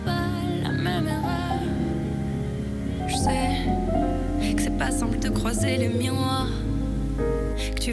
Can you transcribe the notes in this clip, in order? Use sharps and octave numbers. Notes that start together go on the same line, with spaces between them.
G2
G2
C3 G#6
F1 D#6
A5
C3 G#5
E2 G5
E2
G#3
B2
G#3
F#2
F#5
C#3 G5
G#5
F#2 F#5
F#3 F#5
E5
D3 F5
G2
D3
G2
A2
A2
A2 E5
C5
A2
B4
C#2
A#3
C#2
C#2
F1 A#4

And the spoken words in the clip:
pas la même erreur. Je sais que c'est pas simple de croiser les miroirs. Tu